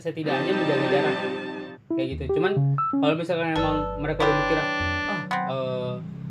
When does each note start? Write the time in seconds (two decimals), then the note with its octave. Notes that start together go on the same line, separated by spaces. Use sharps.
0.24 F3 G3 C4 D#4 G4 A5
1.91 E4
2.12 D#2
2.29 G4
2.56 C#3
2.78 E6
2.93 C#4
3.56 G1 A4 B4 D5 E6
4.20 D4 E4 F4 G4 B4 C#5
4.80 F2
5.03 C#4
5.31 B3 C4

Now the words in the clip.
setidaknya menjaga jarak kayak gitu. Cuman kalau misalkan emang mereka udah mikir ah eh,